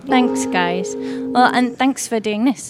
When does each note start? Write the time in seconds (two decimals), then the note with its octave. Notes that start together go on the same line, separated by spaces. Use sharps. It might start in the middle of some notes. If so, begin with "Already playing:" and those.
0.09 C4 G#4 A#4